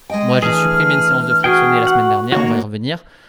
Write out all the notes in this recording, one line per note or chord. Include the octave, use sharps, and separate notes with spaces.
G#3 D#5 G5
E3 A3 D4 G#4 F6
F#4 G#4 G5
F#5
D#3 A#3 F#4 C#5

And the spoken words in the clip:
Moi, j'ai supprimé une séance de fractionné la semaine dernière, on va y revenir.